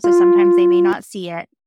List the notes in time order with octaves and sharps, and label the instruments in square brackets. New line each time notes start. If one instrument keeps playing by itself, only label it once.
[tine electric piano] F4